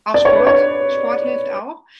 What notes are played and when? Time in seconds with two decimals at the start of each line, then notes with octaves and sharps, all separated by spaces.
0.14 D5
0.25 C#5
0.35 B4
0.47 C#5